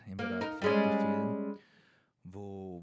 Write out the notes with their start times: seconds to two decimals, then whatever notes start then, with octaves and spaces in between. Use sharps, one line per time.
0.19 A#3
0.41 D#4 A#4
0.62 G3 G#3 C#4